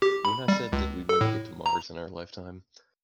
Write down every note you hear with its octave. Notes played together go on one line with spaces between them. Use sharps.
G4
B5
G3
C#2
A4
A2
A#5